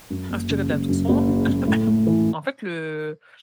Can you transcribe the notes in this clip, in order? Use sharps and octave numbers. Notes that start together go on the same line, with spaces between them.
F#2
F#1
C#3
F#1
F#2
F#1
C#3
F#1
A2
A3
E3